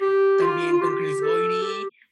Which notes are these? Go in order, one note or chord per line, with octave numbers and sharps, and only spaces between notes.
G4
F4
F4
G4
A4
G4